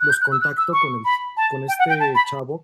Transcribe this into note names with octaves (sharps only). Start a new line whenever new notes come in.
F#6
G6
F#6
E6
F#6
E6
C#6
B5
A5
G5
F#5
G5
A5
B5